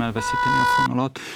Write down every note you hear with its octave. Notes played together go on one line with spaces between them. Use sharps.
B4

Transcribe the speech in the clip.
elveszíteni a fonalat,